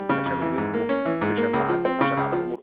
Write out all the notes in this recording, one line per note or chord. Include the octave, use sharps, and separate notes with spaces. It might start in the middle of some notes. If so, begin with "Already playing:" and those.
Already playing: G3
C#3
F2
E3
G#2
A#3
C#4
E3
G#2
A#3
C#2
F3
C4
C#3
C#2
F3